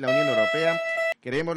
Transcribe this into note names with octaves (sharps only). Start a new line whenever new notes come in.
E5
E5
E5
E5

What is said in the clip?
la Unión Europea. Queremos